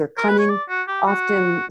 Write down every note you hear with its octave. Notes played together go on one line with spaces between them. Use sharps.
A#4
B4
C#5
D5
F#4
G4
F#4